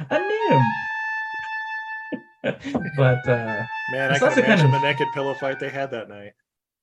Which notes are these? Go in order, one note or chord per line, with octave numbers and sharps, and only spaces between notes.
G#5
A#5
G#5
A5
G5
F#5
G#5
A5
A5
G5
A5
A#5
A#5
A5
F#5
G5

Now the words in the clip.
A nymph. but uh Man, I that's can the kind imagine of- the naked pillow fight they had that night.